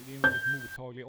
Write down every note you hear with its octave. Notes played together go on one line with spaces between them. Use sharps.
G6